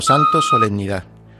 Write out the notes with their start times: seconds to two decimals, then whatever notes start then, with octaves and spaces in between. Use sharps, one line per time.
0.07 E6
0.12 D#6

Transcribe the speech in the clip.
santo, solemnidad.